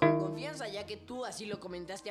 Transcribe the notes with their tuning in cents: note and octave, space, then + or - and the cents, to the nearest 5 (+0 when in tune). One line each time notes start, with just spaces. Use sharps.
D#3 -10 E4 +30